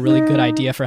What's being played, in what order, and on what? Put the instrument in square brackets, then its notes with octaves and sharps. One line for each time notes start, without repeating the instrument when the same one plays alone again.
[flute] D#4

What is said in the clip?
really good idea for